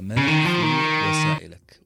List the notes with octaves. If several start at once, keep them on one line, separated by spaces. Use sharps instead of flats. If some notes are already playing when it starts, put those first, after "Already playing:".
C#3
D#3
F3
D#3